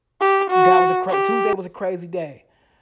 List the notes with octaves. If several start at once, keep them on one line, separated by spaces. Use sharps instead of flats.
G4
F#4
G4